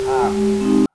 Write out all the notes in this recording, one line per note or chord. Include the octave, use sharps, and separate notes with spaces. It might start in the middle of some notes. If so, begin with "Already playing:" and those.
Already playing: G4
G#3
C4 D#4